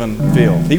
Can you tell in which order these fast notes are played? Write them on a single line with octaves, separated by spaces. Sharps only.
D3 B3 G3 E3